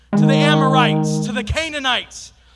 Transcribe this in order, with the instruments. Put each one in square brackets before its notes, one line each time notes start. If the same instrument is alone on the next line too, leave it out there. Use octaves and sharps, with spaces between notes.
[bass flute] D#3 [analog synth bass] G#3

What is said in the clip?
to the Amorites, to the Canaanites.